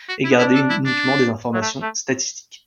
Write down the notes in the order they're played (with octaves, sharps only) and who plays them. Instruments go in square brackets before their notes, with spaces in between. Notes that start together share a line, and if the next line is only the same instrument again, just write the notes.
[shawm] F#4
E4
[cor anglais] B3
[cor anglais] D4 [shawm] E4
[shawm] A4
E4
D4
[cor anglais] F#3
A3
A3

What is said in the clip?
et garder uniquement des informations statistiques.